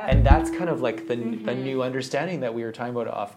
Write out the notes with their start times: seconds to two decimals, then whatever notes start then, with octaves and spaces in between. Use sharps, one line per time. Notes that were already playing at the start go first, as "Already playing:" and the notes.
0.12 A1
0.31 E4